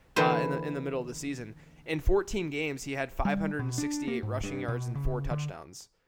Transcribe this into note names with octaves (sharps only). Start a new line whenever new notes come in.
D3 E3 A#3 B4 C5
G3
B2
D4
A#3
G#2
G2
B2
C#3
D3